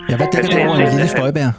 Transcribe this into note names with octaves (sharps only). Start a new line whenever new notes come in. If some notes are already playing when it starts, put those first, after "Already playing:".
Already playing: F3
F#4 C#5 F#5
G#3 F#4 C#5 F5
F#3
G#3 F#4 C#5 F5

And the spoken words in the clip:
Ja, hvad dækker det over en lille støjbær?